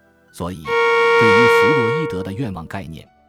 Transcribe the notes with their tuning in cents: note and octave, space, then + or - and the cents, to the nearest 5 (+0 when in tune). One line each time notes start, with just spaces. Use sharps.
A#4 +0 C#6 +0